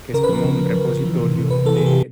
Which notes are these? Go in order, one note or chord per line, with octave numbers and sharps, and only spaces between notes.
C#3 A#4
B4
F3 A#4
C#3
F3
F3
F3
E3
C3
C3
C3 B4
E3 A4
C3 G#4
G4